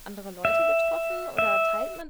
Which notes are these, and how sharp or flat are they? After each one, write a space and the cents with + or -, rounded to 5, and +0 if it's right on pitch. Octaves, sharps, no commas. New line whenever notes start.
E5 +5
E5 -10